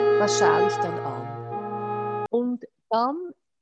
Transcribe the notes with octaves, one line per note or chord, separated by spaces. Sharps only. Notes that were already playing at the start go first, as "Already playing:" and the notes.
Already playing: A#2 A#3 G#4
A#2 A#3
A#2 G#3 G#4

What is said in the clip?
das schaue ich dann an. Und dann